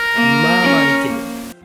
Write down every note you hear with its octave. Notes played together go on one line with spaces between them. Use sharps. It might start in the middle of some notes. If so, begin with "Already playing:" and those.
Already playing: A#4
A#3
C#4
A#3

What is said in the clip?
まあまあいける。